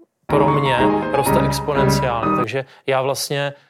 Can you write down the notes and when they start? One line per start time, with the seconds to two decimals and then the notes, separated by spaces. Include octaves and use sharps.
0.29 D#2 D#3 G#3 A#5
0.41 A#5
0.48 C#6
0.54 C6
0.65 A#5
0.78 D#2 D#3 G#3 A#5
0.90 G#5
1.02 C5
1.14 G#5
1.26 C#2 C#3 G3 A#5
1.75 C#2 C#3 G3
2.23 D#3 G3 D#6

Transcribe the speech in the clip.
pro mě roste exponenciálně. Takže já vlastně,